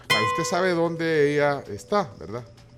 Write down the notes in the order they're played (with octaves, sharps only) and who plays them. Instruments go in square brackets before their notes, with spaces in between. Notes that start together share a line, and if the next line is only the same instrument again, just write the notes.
[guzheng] B4 C6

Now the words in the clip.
Usted sabe dónde ella está, ¿verdad?